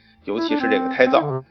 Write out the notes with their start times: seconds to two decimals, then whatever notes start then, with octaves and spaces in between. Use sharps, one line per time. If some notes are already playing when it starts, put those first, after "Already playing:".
0.38 E4
0.49 D4
0.60 C4
1.06 C4
1.15 E4
1.23 D3
1.31 C3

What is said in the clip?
尤其是这个胎噪，